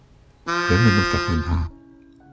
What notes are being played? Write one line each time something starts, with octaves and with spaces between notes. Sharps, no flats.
F3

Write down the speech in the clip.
人们都反问他